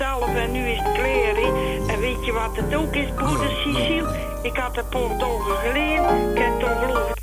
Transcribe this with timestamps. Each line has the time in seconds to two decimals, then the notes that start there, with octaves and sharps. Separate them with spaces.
0.21 G#5
0.27 F2 D3 G3 G4 G5
0.79 G5
0.85 G#4 G#5
1.04 A#5
1.14 G#4 G#5
1.37 A#5
1.43 C3 D#3 G3 C5 C6
2.60 F2 D3 G#3 D4
3.18 D#6
3.25 D6
3.32 C6
3.39 D5 D6
3.75 C3 D#3 A#3 D4 D5 D6
4.04 D#5 D#6
4.92 C3 F3 G#3
5.10 G5
5.20 G#5
5.30 A#5
5.40 C6
5.50 D5 D6
5.79 F5
5.88 D#5
5.97 F4 F5
6.04 G5
6.08 A#2 F3 G#3 D4 G#4 G#5
6.37 A#4 A#5
6.66 F5 F6
6.95 D5 D6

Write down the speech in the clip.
elf en nu is het. Ja, en weet je wat het ook is, broeder Nee, nee, Cecile? nee. Ik had een paar dagen geleden, ik heb toch geloof ik